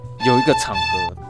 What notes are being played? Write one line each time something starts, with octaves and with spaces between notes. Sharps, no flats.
A5
A5